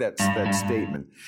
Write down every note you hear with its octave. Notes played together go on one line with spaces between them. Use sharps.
G2
G2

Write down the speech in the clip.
that, that statement.